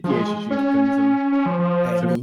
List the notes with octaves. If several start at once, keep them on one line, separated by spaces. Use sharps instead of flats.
F3
G#3
C#4
C#4
F3
F3